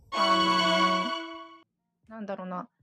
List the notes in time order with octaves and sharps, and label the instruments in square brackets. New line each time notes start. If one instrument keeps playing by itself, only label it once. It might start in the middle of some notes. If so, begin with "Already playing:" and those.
[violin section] E4 C#6 F#6